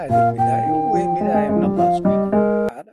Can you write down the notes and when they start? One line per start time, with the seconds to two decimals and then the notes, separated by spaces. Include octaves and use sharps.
0.09 A#2 F5
0.38 A#2 G5
0.65 D#3
0.93 F3
1.21 G#3
1.34 G#3
1.49 G#3
1.56 F3
1.63 G3
1.77 F3 F5
2.04 G3 D#5
2.32 G#3 A#4